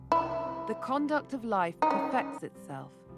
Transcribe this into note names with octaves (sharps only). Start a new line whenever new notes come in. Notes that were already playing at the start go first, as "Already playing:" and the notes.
E4
D#4
C#4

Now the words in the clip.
The conduct of life perfects itself